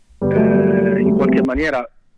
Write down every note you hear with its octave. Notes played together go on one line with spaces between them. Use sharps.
G2 D3 G3 B3
F#3 A3
G3
F#3 A3
G3 B3
A3 C4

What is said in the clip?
eh, in qualche maniera